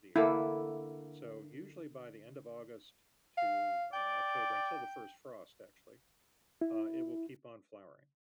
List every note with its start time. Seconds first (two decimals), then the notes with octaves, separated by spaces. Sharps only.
0.16 D3 A#3 E4 A4
3.37 F5
3.93 D5 G5
6.61 E4